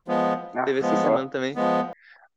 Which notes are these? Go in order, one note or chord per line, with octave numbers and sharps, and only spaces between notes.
F3 G#3 B3
F3 G#3 B3
F3 G#3 B3